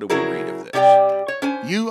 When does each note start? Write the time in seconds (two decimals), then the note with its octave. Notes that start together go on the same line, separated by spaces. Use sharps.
0.10 C#3 F#3 E4 G#4 A#4
0.73 C3 G3 G4 D5 G5
1.28 C#5
1.42 C#4 C5 G#5